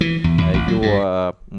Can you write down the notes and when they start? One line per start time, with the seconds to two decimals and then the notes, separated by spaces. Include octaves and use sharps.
0.01 E3
0.24 E2
0.38 E2
0.54 A1
0.68 F#3
0.82 G2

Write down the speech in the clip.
Mm Eh, jo uh,